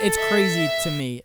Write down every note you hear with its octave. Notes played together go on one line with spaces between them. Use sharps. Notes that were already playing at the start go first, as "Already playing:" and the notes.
Already playing: A4
E5